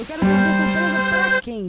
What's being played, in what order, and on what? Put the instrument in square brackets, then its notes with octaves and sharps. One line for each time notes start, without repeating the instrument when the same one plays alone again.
[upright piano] G3 [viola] C5